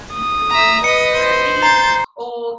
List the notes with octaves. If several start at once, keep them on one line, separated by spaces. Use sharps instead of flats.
D#6
E5 A#5
B4 D#5 C#7
C5
A#5 G6 A6 C7